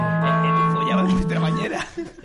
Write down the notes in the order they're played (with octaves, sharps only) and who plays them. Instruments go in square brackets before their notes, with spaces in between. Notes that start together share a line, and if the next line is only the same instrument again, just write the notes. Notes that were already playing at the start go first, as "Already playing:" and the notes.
Already playing: [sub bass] E3 [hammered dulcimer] G#3
[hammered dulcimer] A3
[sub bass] F#3
E3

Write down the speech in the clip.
Eh, Edu follaba en vuestra bañera.